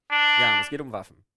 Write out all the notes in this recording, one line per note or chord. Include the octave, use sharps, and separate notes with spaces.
D4